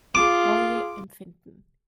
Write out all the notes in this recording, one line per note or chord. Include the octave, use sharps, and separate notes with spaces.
F4 G#4 D6